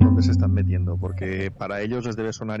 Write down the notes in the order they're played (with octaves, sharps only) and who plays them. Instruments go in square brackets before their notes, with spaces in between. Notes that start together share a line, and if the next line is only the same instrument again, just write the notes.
[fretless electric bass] F#2 B3 C4